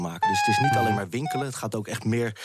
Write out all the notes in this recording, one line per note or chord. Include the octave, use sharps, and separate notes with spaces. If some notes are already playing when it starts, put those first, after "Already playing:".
A5
G#5
G5
F#5